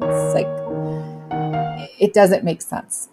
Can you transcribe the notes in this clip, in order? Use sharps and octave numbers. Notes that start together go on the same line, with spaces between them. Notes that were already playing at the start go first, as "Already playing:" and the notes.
D#3 A#3 C#5
D#3 A#3
D#3 A#3 F#5
F5